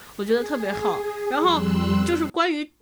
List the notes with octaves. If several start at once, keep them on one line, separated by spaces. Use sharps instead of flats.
G#4
F2 G3 C6 E6 F#6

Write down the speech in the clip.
我觉得特别好。然后就是关于。